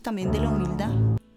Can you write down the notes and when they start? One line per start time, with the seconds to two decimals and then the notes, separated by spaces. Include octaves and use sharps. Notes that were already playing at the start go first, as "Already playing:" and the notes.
0.23 D2
0.82 A1